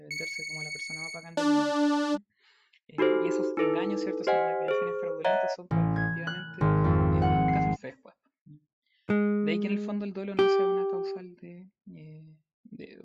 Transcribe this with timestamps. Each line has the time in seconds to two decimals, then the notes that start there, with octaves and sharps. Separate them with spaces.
0.11 C#7
1.37 D4
2.98 D#4 F#4 G4 A4 C5
3.57 D#4 E4 A4 B4
4.27 G4 C5 D#5 F#5 G#5
4.68 G#4 C5
5.25 C#5 D#5 E5 F#5 A#5
5.71 A1
5.96 G#6
6.27 F#6
6.61 G#1
6.84 F2
7.22 F#5
7.48 C7
9.10 G#3
10.39 G4